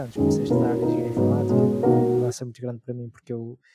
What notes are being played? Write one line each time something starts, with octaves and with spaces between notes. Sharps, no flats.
F#2 D#3 G#3 C#4 G#4
B2 A#3 C#4 E4 A#4
A#2 A#3 D#4 A#4
G#2 F#3 B3 D#4
B2 G#3 C#4 G#4
B2 A#3 D#4 F#4 A#4